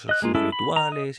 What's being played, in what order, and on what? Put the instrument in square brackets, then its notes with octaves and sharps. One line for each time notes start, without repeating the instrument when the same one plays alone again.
[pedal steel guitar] D#5 F#6
G#3 A#3 F4
G#3 C#4 E4 A4
B5
A#5
D#5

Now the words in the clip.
sus rituales